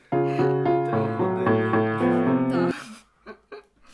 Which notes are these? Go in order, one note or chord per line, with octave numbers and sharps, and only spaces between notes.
C#3 F4
C#3 F#4
C#3 F4
A2
F#3
A2
A2
F3 B3
C3
F3